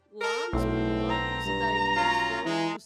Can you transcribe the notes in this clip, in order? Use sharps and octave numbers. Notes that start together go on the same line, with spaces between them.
A4 A#4
B1 A2 A3 B3 C4
A#5
G2
F#3 C#4 F4
E3 G#3